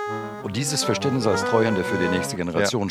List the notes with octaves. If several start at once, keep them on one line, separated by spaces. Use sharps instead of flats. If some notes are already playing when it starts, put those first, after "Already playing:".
Already playing: G#4
A2
G#3
C3
D#3
C4
G3 A4
G2
G#4
D#3
G#4
G2
A#4
B3 B4
A#2
F#3
A#2
G#3
C#3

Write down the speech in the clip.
und dieses Verständnis als Treuhänder für die nächste Generation ja.